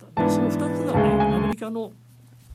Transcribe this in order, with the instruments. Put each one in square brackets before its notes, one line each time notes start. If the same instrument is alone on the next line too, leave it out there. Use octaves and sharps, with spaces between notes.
[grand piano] G#2 E3 B3 D4 A5
D2 C#3 G#3 A5
G#5